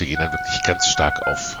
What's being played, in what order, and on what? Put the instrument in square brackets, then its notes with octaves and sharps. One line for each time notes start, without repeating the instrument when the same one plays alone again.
[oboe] F#5
F#5
F#5
F#5
F#5
F#5
F#5
F5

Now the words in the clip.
wir gehen dann wirklich ganz stark auf